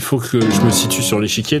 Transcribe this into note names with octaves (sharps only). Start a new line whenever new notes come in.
D#3
G2
F2
F#2